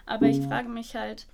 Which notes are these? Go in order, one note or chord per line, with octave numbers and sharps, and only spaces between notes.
C#3